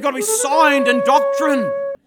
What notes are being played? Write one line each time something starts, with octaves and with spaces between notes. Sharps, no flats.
G#4
A4
B4
C#5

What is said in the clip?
got to be sound in doctrine.